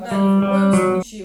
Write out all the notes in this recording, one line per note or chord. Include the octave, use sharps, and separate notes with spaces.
G3
G3
F#3